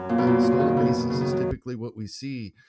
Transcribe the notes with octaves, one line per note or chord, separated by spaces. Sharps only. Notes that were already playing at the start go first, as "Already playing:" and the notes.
Already playing: F#2
A#2
B2
A#2
A#2
C#3
D#3
C#3
B2
D#3
C#3
D#3
F#3